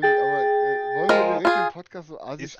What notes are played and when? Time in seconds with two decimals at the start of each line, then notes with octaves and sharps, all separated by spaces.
0.02 G#4 G5 A6
1.09 F3 G#3 A#4
1.45 F4 G#4